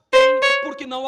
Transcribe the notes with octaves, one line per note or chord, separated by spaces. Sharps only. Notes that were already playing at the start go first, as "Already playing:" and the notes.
C5
C#5